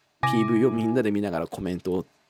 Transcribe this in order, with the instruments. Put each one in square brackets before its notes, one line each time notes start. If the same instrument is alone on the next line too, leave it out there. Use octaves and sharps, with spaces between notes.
[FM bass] C3 [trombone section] E4 [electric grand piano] G#5 D6 A#6